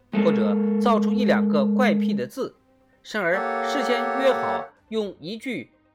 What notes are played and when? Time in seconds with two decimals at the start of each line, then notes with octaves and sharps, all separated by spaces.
0.13 G#3 A4 A#4
3.33 A#3 G4 A4 C#5 F#5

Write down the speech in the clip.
或者造出一两个怪僻的字，甚而事先约好用一句